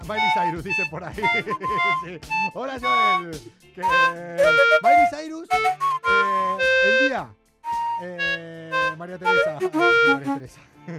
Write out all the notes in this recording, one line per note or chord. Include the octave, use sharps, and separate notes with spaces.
F#5 A5
A5
F5 A#5
C6
C6
F5
A5
F#5 C#6
A#5
C5 C6
C#5
A#4 D#5
C#5
D#5
F5
A4 F#5
F#5
C#6
C6
A#4 C6
C5
A#5
C#5
C5 C6
A#4 A5
C#5
D#5
F#4
D#4
F4 A#4
C#4
C#4